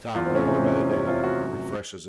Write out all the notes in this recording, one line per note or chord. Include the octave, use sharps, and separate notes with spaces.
E2 F4
C4
F1 C#4
C3 C#4
C4
F1 C#4
E2 C4
F1 C#4
C3 F4
F1 F#4
F#2